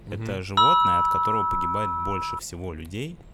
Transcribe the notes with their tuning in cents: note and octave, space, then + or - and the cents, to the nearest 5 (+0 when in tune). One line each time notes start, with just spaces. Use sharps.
B5 -30 E6 -10